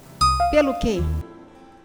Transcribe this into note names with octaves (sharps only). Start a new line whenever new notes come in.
C2 D#6
F5
D#2